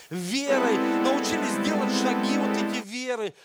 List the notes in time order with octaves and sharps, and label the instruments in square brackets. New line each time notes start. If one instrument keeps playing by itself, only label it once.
[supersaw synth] G3 G#3 B3 C4 E4 A4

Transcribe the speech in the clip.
Верой, научились делать шаги вот эти веры.